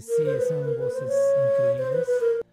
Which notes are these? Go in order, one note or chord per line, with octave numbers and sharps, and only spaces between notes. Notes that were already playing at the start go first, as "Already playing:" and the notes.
A#4
C5
B4
A#4
B4
C5
C#5
C5
B4
B4
A#4